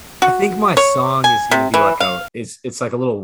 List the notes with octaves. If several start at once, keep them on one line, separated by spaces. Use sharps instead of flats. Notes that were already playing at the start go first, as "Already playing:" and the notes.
F#4
C#5
G#5
C3
E3
F5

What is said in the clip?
I think my song is going to be like a it's it's like a little